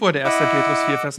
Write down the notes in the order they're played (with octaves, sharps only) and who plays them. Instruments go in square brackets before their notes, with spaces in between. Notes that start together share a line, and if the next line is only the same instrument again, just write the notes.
[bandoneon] E4 [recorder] D#5 [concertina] F#5 D6 E6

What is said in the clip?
wurde. 1. Petrus 4, Vers